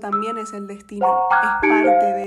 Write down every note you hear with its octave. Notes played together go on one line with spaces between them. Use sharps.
E6
C5 F#5 A#5 C#6
G5 A#5 D6 F6 F#6 G#6
D#4 G4 A5 G#6 C#7 D7
C5 F5